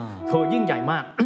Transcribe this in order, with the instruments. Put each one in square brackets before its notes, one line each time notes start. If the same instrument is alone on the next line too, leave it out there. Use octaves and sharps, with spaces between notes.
[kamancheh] E4 F#4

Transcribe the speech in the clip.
เธอยิ่งใหญ่มาก